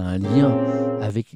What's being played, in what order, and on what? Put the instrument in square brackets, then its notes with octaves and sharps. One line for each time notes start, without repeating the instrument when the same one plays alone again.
[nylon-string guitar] A#2 A#3 G4 [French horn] C#3 [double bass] C4